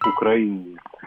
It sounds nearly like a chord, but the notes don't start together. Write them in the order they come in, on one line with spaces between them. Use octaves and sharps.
E6 B5 C7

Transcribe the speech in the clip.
Украине